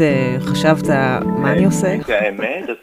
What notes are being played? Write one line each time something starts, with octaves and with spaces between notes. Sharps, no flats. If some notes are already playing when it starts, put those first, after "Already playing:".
D3 F#3 D4 B4
D3 F#3 D4 B4
F#3 A3 E4 A4
F#3 A3 E4 A4
E3 B3 D4 A4